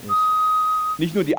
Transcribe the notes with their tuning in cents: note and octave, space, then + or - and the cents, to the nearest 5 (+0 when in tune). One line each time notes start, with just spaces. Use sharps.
D#6 +15